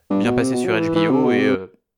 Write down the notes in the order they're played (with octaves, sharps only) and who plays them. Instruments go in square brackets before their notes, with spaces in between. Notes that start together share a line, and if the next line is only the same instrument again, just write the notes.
[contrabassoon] G2
B2
C3
B2
F#3
E3
E3
C3
B2
C3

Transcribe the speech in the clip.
bien passé sur HBO et euh,